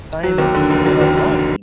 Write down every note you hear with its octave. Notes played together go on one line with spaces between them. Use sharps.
F#3
D#2
D3
F1
F#3
D#2
D3